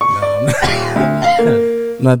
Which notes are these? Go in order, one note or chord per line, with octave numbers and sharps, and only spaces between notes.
C#6
D5
D#1
D2
F5
A#3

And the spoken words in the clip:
No, I'm not. I'm not